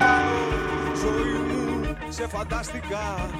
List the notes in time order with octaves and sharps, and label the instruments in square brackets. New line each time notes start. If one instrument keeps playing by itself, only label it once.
[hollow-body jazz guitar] D3 G5 [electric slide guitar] D4 F#4 G4 [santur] F#5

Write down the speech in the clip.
πάνω. Ζωή μου σε φαντάστηκα